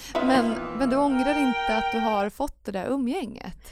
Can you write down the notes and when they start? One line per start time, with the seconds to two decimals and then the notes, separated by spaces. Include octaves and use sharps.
0.15 A#2 B3 D#4 F4 B4 E5
0.51 F2 A#2 E3
1.12 A#4 G5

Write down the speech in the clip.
men, men du ångrar inte att du har fått det där umgänget.